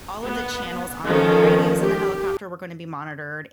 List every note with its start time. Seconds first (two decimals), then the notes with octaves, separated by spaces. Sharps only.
0.23 B3
1.04 D#3 F3 C#4 A4
1.81 G4